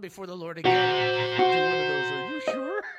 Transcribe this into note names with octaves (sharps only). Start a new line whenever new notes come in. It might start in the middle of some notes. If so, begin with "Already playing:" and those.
F#4 C5 A#5
F#4
D#5